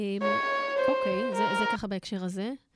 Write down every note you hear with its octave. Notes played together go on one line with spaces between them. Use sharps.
C#5
C5
A#4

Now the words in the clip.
אוקיי, זה, זה ככה בהקשר הזה.